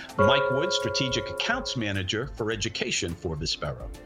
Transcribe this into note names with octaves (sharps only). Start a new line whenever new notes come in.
G#4 C5 C#5 B5 C#6 F6